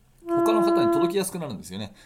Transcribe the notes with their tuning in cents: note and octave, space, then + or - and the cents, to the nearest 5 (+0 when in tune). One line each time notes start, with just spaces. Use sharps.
F4 -45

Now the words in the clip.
他の方に届きやすくなるんですよね。